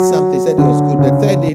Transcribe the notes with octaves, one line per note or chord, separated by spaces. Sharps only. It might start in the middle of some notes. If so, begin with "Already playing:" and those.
Already playing: F#3
D3
C#3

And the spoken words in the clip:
something, he said it was good. The third day, he